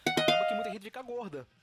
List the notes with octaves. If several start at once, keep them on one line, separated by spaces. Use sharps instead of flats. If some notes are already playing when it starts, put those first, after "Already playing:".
F#5
D#5
F5